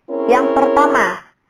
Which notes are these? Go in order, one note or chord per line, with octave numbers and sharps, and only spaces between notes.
C4 C#4 E4 G#4 A#4 C#5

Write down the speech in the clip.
Yang pertama,